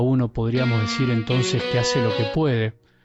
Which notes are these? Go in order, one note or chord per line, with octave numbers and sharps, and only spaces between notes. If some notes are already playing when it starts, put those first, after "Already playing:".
A#3
F#3
B3
C#4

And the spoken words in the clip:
uno podríamos decir entonces que hace lo que puede.